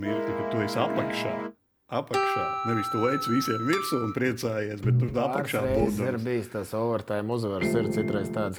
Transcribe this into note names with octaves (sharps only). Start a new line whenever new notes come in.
G#3 A#3 E4
G4 E6
D6
B2 A3
C#3
F#1 C#2
A1 G#3
D#1 C#2 F3 G3 A3 C7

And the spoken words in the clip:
mirkļi, kad tu esi apakšā? Apakšā. Nevis tu leci visiem virsū un priecājies, bet tu apakšā Pāris ir bijis tas overtime uzvars. Ir citreiz tāds,